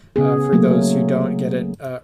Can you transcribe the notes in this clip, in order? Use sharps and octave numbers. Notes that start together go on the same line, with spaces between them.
C#3 B3 G#4
F#3 A3 A#3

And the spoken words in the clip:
uh, for those who don't get it uh,